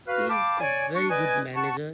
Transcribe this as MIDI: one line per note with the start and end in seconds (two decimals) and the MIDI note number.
0.07 0.26 66
0.07 0.26 71
0.07 0.26 77
0.29 0.59 77
0.29 0.59 79
0.29 0.59 81
0.29 0.59 83
0.29 0.59 86
0.60 0.87 73
0.60 0.87 74
0.60 0.87 80
0.94 1.07 62
0.94 1.07 85
1.09 1.39 71
1.09 1.39 74
1.09 1.39 75
1.09 1.39 80
1.55 1.74 78
1.55 1.74 81
1.55 1.74 85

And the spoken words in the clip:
he's a very good manager,